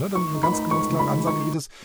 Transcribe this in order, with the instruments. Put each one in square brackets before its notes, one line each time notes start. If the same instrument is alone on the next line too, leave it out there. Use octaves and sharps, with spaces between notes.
[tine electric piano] D#4 [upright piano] C#6
[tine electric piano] D#4
[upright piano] B5
[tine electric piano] D#4
[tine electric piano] G#3 [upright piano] C#6
[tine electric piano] C#3
[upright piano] B5
[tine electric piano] G#3
[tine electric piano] D#4 [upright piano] C#6